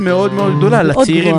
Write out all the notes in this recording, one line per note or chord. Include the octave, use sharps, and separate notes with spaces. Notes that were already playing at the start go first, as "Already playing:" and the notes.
Already playing: G4
C3
D3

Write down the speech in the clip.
מאוד מאוד גדולה, מאוד לצעירים גבוהה.